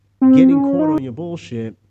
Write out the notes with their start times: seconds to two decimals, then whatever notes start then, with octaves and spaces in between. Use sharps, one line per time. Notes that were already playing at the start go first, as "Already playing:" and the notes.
0.21 C4
0.51 C#4
0.79 D#4